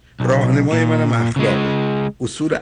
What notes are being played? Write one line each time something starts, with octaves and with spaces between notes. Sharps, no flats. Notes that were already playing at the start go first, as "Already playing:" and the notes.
B1
A#2
C#3 G#3